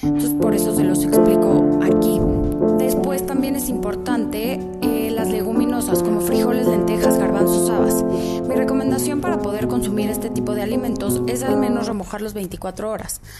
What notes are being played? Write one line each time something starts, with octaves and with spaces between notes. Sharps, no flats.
D3
F3 A3
D3
F3 A3
D3
F3 A3
D3
F3 A3
F#3
B3 D4
F#3
B3 D4
F#3
B3 D4
F#3
B3 D4
F3
A3 C4
F3
A3 C4
F3
A3 C4
F3
A3 C4
B2
G#3 C4
B2
G#3 C4
B2
G#3 C4
B2
G#3 C4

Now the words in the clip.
Por eso se los explico aquí. Después también es importante eh, las leguminosas como frijoles, lentejas, garbanzos, habas. Mi recomendación para poder consumir este tipo de alimentos es al menos remojarlos 24 horas.